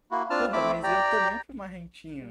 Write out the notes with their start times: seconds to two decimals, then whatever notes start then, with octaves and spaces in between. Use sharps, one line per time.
0.11 A#3 E4 F#4
0.30 C4 D4 F4 A5 F6
0.53 A3 C4 E4 B5 D6
0.83 G4 D5 G5 A#5